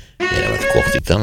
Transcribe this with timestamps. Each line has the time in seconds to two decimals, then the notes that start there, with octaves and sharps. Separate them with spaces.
0.20 F#4
0.61 C#5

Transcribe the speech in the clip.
ja, dan wat kocht ik dan?